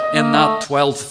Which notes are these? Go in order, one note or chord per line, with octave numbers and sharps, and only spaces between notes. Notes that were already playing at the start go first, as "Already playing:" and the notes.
Already playing: D#5
A#3
A3